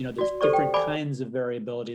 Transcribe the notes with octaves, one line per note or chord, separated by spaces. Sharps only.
F#4 D5
G4 A4 C5 D5 C#6
G5
D5 G#5 B5 D6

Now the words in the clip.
You know, there's different kinds of variability.